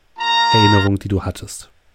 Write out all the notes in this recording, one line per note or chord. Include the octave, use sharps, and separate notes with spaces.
A#3 F4 A#5